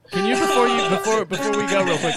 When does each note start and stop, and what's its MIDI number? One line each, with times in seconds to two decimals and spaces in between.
0.13 1.06 67
1.38 1.96 61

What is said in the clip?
Can you before you before before we go real quick?